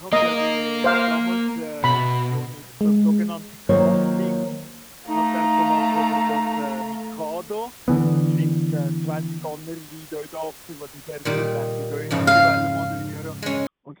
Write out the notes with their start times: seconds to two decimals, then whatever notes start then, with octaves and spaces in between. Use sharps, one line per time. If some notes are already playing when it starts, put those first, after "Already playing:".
0.13 A#3 A#4 D#5
0.84 C5 F5
1.84 B2 B5
2.81 G#3
3.69 D#3 F#3 A#3 F4 C5 C#5
5.08 A3 D#4 F5 A#5
7.88 D3 E3 B3
11.25 A#2 D#3 G3
12.11 F2 G#2 C#3
12.27 F5
13.42 G#3 C#4